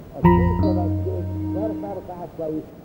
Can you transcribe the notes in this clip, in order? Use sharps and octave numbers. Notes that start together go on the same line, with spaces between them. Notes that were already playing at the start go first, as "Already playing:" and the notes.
A1 F2 F3 A#5 B5
F#2 D#4